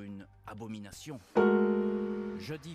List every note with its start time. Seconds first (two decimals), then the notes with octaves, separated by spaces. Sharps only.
1.35 G#3 A3 F#4 A#4